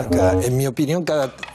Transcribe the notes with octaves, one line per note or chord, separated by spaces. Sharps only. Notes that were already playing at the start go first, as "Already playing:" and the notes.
F2
F#2
F#2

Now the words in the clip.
en mi opinión, cada